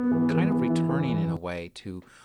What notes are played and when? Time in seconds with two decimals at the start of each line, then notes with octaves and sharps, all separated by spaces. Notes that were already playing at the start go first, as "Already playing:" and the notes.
Already playing: B3
0.11 E3
0.31 B3
0.51 E3
0.70 E4
0.89 E3
1.09 E3